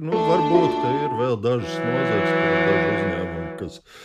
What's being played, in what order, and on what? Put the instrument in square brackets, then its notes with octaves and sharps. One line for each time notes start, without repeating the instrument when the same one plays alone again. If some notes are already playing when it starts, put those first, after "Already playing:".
[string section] D#2 D4 [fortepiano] A3 [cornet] A5
[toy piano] F4 F#4 E5
[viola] E3 F#3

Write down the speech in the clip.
Nu, varbūt, ka ir vēl dažas nozares, kur ir daži uzņēmumi, kas,